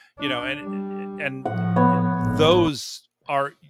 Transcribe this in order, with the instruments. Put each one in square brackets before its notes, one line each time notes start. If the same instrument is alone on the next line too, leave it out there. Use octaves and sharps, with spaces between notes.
[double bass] D4
G3
[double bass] A2 F3 [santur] F#5
[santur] B3 C#5
[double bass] G#1 A2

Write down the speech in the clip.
you know and and those are